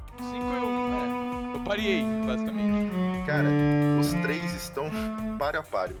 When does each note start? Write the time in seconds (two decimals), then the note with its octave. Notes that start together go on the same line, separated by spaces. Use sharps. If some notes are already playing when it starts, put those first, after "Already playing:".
0.16 B3
1.73 A3
2.51 G#3
2.91 F#3
3.30 D3
4.08 F3
4.87 A3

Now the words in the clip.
5 e 1, um, é. Eu parei, basicamente. Cara, os três estão páreo a páreo.